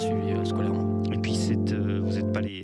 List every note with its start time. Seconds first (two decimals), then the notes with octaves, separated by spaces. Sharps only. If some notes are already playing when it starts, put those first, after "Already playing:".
Already playing: G2 F3 A3 A4 F5
0.12 G4
0.31 F4
0.51 G2 F3 A3 G4
1.26 G2 F3 A3
2.02 G2 F3 A3 B4
2.21 C5